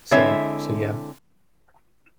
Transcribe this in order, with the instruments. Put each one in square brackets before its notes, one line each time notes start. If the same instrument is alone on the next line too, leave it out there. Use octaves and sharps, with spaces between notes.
[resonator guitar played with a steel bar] D3 G#3 C4 E4 C#5 E5